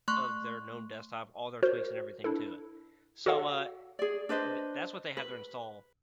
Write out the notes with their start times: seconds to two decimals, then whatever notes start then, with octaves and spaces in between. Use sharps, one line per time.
0.08 A3 C6 C#6 F#6
1.63 F#4 A#4 C5 C#5
2.24 D4 E4 A4
3.26 F#4 A4 C#5 F5 F#5
3.99 G#4 D5
4.29 D4 B4 C5 D#5
5.17 B4